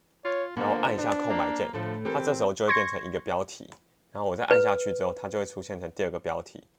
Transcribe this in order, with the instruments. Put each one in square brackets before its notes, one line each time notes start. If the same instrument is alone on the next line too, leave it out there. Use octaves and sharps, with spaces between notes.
[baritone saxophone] F4 [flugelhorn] C#5
[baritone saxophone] D3 [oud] F3 B3 [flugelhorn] A#3
[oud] B3 [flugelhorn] D4
[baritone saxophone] A#3
[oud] A2 A3 [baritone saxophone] D3 [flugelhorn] F3
[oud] E3 A4 A#4 [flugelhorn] C4 [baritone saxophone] G4
[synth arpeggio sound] C6 C#6 G#6 A#6 C#7
[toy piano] B4